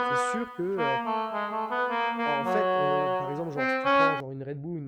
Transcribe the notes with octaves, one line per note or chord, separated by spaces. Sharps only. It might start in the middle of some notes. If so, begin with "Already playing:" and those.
Already playing: B3
A#3
A3
G#3
A3
B3
A#3
A#3
F#3
C4
C#4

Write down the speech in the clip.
C'est sûr que, euh, en fait, on, par exemple, genre, si tu prends genre une Red Bull ou une